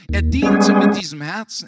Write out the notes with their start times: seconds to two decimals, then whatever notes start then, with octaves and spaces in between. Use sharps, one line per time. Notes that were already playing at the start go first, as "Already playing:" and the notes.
0.09 D#2
0.42 G3 G#3 B3 C#4 G#4